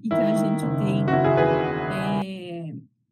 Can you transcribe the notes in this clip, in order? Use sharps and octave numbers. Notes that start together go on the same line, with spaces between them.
D#3 E4
D#3
F#1
F#1
F#4
F#1 E4
E4 G#4
E2 G#4 B4